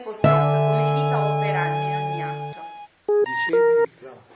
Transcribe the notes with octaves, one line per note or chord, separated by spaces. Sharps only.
D3 E5 G#5
G#4
A#5
A#4